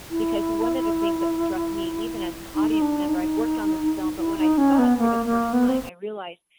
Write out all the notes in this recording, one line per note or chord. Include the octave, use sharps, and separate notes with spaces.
E4
D#4
D#4
D4
D#4
E4
D#4
C#4
B3
A#3
A#3
B3
C4